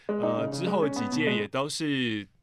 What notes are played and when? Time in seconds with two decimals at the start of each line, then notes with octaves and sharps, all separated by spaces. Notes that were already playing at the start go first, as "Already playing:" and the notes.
0.09 G#3
0.23 D#4
0.38 C#3
0.52 C#3
0.67 G#3
0.82 C#4
0.96 B3
1.12 B2
1.27 G#3